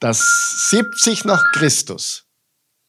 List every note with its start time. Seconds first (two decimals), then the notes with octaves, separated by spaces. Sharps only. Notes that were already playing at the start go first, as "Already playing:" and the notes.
0.20 F6
1.28 E6
1.33 F6
1.45 G#6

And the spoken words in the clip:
dass 70 nach Christus